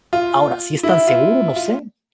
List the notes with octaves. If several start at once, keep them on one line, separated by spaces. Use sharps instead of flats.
F4
E4
F4
F4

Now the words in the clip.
Ahora, si es tan seguro, no sé.